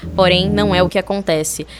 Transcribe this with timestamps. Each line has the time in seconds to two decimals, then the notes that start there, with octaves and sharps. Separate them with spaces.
0.02 E1
0.42 E2 D3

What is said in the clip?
porém não é o que acontece.